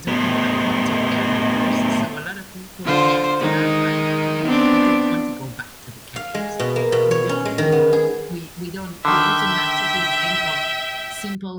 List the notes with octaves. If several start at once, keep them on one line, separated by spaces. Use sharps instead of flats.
A2 B3
D3 F4 C5
D#3 G#3 D#4
B3 C4 D4
F5
G#3
B2
A#3
B2
C#5
C#4
G#3
D#3
B3
G#4
D3 D#3 E5 G5